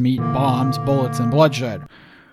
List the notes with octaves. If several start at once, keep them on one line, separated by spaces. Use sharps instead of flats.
A#2 D3 E3 A#3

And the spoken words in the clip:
meet bombs, bullets, and bloodshed.